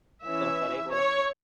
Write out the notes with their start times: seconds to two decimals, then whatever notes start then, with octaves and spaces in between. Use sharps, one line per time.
0.25 E3 C#4 E5
0.92 C#5